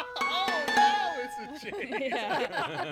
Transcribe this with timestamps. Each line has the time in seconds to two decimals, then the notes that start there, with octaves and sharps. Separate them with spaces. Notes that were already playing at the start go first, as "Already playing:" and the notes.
Already playing: B4
0.21 C#6
0.48 A5
0.68 A5
0.77 G#5